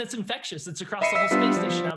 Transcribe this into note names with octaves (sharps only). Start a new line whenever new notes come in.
D#5 E5 B5 C7 C#7 D#7
E6 B6
G3 B3 D4 F4
F3